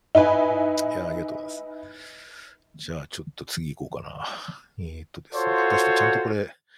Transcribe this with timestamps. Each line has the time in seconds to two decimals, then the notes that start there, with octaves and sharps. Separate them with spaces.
0.15 D#4 E4 B4 G#5
5.32 F4 F#4 A4 C5 C#5